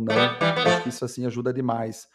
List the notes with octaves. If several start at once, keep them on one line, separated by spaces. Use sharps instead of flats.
A3
G3 B3
E3 G3
B3
F3 A3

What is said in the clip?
não. Acho que isso assim ajuda demais.